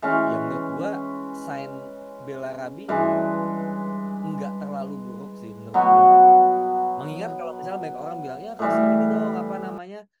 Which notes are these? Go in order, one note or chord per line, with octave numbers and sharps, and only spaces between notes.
E3 G#3 C#4
G2 E3 G#3
B2 F#3 B3
A2 E3 G3